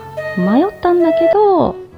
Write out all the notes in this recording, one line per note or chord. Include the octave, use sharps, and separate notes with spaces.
D#5
E5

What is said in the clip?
迷ったんだけど